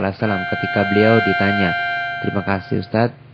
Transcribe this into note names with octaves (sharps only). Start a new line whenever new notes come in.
F5 G5